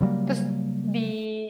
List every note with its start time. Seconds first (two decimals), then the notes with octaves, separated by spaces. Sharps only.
0.01 C#3 F#3 G3 A#3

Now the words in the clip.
terus di